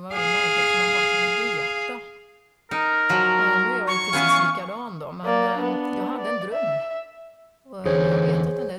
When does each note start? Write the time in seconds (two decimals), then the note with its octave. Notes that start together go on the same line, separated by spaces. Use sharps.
0.13 G#4 F5
2.71 D#4 A#4
3.09 F3 F#3
3.87 C#6
4.13 E3 B3 C#4 F5
5.25 A#3 D5
5.58 B3 D4
6.20 D5
6.52 E5
7.85 E2 D3 E3 G#4 C5 C#5